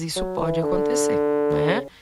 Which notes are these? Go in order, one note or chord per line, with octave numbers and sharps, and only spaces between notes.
F#3
E3
D3
C#3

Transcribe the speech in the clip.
isso pode acontecer, né?